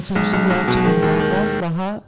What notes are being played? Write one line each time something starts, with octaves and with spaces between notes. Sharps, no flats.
B1 G#3 G#4
B1 F#3 F#4
B1 F#3 F#4
B2
D#3 G#3 G#4
D#2
D#3